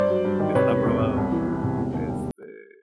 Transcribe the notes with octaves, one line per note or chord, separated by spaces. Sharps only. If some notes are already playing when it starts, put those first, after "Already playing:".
Already playing: G2 C5 D5
F#3
G2
D#3
C3 B4 C#5
E1
E1
C3
C2
E3
E3
C3
E1
D#2
G3